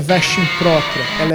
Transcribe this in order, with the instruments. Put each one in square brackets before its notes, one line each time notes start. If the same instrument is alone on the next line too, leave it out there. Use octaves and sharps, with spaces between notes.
[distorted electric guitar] D#3 D#4
F#4
F3
E4 D5
D#5
G#3 E4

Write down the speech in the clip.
veste imprópria, ela